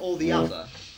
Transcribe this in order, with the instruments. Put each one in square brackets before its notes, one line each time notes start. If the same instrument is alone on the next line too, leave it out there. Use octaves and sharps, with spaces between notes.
[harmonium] E2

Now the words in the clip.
or the other,